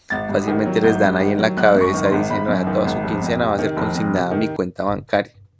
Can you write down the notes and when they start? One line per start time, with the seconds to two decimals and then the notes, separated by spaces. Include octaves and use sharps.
0.10 G#1 A6
0.29 G2
0.48 D#3
0.66 F#3
0.83 G#1 G6
1.02 G2
1.20 D#3
1.39 F#3
1.57 G#1 F#6
1.75 F#2
1.81 C#6
1.94 D#3
2.05 C6
2.12 G#1
2.30 G#1 B5
2.48 F#2
2.67 D#3
2.85 G#1
3.03 F1
3.22 F2
3.40 C3
3.59 D#3
3.76 F1
3.95 F2
4.13 C3
4.31 D#3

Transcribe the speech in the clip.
fácilmente les dan ahí en la cabeza, dicen, no, ya toda su quincena va a ser consignada a mi cuenta bancaria.